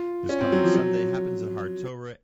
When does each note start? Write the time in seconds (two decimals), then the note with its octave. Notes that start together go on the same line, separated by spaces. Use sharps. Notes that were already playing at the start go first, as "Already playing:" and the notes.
Already playing: F4
0.29 C#4
0.41 C4
0.52 F#3
0.63 F3
0.75 F#3